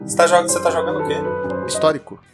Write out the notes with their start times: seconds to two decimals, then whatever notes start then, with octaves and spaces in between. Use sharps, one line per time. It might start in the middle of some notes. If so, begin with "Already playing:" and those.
Already playing: C2 D#3 E3
0.11 C2
0.30 E3
0.48 F#2 C5
0.68 F#2
0.74 B4
0.86 D#3
0.99 A4
1.06 F#2
1.24 F#2 B4
1.44 F#2
1.50 C5
1.63 F#2
1.74 D#5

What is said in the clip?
Você tá, você tá jogando o quê? Histórico.